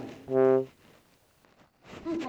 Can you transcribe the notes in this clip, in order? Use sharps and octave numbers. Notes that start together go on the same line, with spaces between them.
C3